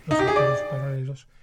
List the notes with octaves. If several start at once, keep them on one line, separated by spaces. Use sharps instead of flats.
D#4
G4
G#4
D5